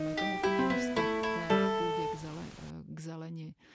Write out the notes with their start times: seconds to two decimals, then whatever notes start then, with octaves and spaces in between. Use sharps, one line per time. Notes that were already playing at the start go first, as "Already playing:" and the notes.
Already playing: D#4
0.17 G4
0.43 E4 G4
0.59 C4
0.70 B3 E4
0.96 A3 E4
1.23 E4
1.50 G3 A4